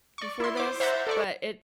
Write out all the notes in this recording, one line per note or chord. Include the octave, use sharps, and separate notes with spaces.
D5 C#6
E4 C6
C5 D6
C5 E5 F#5 A#5 G6 A6
A4 D5 C#6